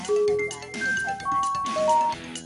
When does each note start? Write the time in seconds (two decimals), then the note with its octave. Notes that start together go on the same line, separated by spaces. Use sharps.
0.09 G#4
0.39 C7
0.81 G6
1.07 G5
1.25 C#6
1.76 D#5
1.88 A#5